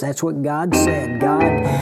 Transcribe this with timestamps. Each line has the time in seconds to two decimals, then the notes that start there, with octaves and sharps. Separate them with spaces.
0.71 F2 D#3 D#4 G4 D#7 E7
0.87 A#6
1.20 D4 G4
1.39 E2 A2 B6 D#7
1.65 F#1